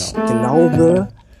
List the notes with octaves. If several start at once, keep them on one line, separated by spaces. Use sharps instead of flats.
A3
B3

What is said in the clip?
Ich glaube,